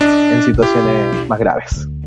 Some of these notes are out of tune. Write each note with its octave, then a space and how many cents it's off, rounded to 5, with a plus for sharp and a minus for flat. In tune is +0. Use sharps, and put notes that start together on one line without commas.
D4 +0 D#5 +15
E4 +40 G4 +0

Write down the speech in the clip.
en situaciones más graves.